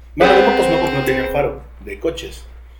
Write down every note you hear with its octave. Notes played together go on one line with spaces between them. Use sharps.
C4 G#4 B4 C5 F#5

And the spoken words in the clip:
Bueno, de motos no porque no tenían faro, de coches.